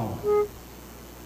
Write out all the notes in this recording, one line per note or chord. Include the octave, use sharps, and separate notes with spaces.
G#4